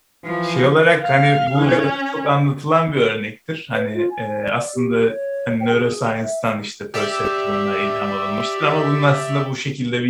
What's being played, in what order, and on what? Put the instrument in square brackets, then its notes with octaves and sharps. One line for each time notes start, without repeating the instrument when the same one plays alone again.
[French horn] E3 [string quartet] F3
[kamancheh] F5
C#4
[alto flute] B4
F4
G#5
D5
G4
C#5
G5
G#4
C#5
E5
[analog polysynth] G4 D5 E5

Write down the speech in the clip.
şey olarak hani bu çok anlatılan bir örnektir. Hani e, aslında hani neuroscience'tan işte perceptronlar ilham alınmıştır ama bunun aslında bu şekilde bir